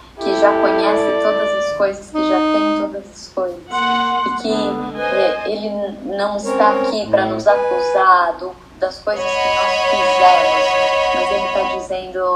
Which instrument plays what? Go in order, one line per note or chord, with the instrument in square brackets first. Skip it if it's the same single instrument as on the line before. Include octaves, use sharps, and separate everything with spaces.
[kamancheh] E4 A4 [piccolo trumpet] G4
[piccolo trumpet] D5
[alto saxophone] D#4
[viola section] A#3 F#5 [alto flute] C6
[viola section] D3 [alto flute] B3
[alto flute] B4 [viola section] C5 D#5 G#5
[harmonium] C4 C#4 A#4 C#5
A2
B4 G#5
[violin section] C#5 D#5 F#5 B5